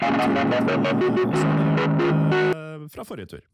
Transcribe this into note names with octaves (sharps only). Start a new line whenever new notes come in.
A#2 G#3 C#4 F5 G#5
F5
D#5 F#5
C#5 F5
B4 D#5
A#4 C#5
A#4 C#5
F#4
F#4
D#3 G#3 C#4 F#4
G#4 B4
F4 G#4
F#4